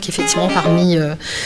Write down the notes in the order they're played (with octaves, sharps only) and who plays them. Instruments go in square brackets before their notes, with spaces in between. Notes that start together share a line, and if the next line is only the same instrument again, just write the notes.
[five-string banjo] C#4 [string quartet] G#4
[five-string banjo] F4 G#4 D#5
[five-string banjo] C#4 [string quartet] G4
[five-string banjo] F4 G#4 D#5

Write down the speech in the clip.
qu'effectivement, parmi